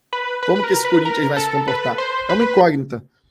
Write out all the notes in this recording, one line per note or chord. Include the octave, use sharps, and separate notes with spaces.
B4
B4
B4
A#4
B4
A#4
A4
B4
C5
B4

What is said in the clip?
Como que esse Corinthians vai se comportar? É uma incógnita.